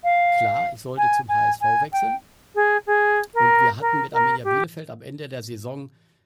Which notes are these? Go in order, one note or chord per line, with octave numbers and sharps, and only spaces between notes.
F5
G#5
G#5
G#5
G5
G#4
G#4
A#4
A#4
A#4
G4